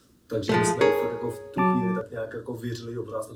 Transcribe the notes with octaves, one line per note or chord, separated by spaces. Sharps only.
F3 G#3 A3
G#4 A#4 C#5
F#3 A5 D6